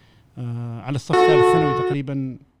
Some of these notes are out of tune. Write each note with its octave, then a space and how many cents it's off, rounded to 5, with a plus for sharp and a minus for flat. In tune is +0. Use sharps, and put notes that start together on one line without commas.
F#4 -30 A4 +0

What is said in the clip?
آه على الصف الثالث ثانوي تقريبا